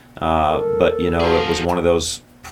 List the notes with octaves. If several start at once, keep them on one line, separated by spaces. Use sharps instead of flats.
A4 A#4
F3 F#4 G#4 A#4